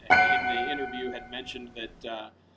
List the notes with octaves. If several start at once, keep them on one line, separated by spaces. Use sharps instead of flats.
F#5 F#6 C7 D7